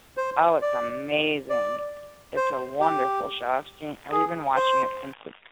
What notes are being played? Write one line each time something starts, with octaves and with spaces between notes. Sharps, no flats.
C5
D5
D5
C5
G4
G#4
C5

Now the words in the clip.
Oh, it's amazing. It's a wonderful show. I've seen we've been watching it since it